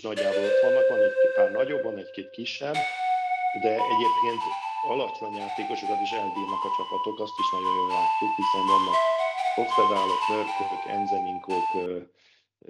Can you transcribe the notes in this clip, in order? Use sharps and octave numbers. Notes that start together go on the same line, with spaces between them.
D5
B4
C5
F#5
B5
B5
B5
A5
G5
A5
A5
G5
F#5
G5
G5
A5
B5
C6
B5
C6
B5
A5
B5
C6
E5
F#5
G5
F#5
C6
B5
B5
A5
G5
A5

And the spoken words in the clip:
nagyjából ott vannak, van egy pár nagyobb, van egy-két kisebb, de egyébként alacsony játékosokat is elbírnak a csapatok, azt is nagyon jól látjuk, hiszen vannak Oftedálok, Mörkök, Enzeminkok,